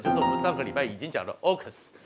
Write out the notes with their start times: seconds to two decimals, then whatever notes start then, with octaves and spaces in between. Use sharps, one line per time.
0.05 E2 C3 F3 G5
0.22 A#5